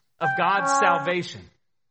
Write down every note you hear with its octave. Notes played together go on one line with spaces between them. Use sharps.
G5
C#4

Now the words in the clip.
of God's salvation